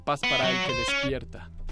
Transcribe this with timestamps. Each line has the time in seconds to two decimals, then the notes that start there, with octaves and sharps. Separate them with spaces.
0.24 B3
0.44 F#3
0.69 C5
0.88 C#4